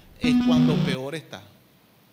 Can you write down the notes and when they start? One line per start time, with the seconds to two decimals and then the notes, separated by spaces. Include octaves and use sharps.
0.24 B3
0.41 B3
0.56 D#3
0.72 F#3